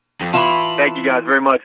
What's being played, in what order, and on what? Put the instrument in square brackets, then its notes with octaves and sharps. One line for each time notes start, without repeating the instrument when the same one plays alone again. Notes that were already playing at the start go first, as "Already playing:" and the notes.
[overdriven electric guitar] F2
[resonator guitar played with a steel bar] E3 E4 F4 [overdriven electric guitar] A5 B5